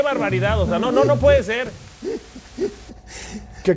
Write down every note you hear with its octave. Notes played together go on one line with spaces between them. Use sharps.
D4
B2
E2
A3
D4
B2
E2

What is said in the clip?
barbaridad, o sea, no, no, no puede ser. Que